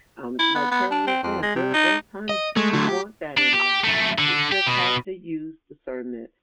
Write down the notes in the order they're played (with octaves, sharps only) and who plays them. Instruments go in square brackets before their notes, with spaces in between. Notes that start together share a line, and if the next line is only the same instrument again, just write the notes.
[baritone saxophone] E4
B3
B3
D4
C4
F2
G#3
C3
D#4
[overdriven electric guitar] D#5
[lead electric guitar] G#3 [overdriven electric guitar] A3
[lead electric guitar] D3 F#3
G4
[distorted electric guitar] D4
G4
F#2 A3
D3
G4
B2